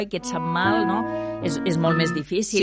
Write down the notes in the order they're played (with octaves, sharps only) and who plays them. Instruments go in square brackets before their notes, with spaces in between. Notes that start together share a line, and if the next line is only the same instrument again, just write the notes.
[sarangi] B3
[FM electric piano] A2 [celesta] E4 F#5 G#6
[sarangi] D#4
[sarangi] A#3 [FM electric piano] C#4
[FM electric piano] E3 F3 E6 [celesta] D#6 A6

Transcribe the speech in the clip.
i que et sap mal, no? És, és molt més difícil.